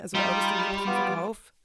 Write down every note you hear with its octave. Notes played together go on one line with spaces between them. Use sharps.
G3 D#4 F4
B3 F4 D6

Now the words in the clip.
also der Augustin lebt vom Verkauf.